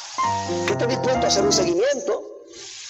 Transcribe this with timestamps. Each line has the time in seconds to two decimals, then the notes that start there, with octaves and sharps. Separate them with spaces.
0.18 C6
0.23 G2 A#5
0.46 F3 C4
0.70 C3
0.92 F3 C4 F4
1.15 E2 F5
1.37 D3 A3 E4
1.51 E5